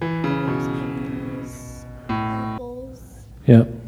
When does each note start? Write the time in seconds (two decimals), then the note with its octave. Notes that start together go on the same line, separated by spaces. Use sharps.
0.02 E3
0.24 C#3
0.48 B2
2.09 A2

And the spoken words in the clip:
Grapes, bananas, apples,